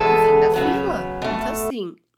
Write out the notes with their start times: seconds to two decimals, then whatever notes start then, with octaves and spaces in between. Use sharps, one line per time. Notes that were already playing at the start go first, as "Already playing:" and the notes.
Already playing: E2 B2 G#3 B3 A4
0.54 C#3 F#3 B3
1.22 B2 A3